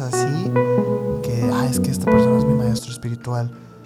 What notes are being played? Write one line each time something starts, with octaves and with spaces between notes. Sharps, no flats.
B2 F#4
B2
B4
G#3
D2
B3
F#2
A3 B4
D2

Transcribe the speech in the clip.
así, que, ah, es que esta persona es mi maestro espiritual.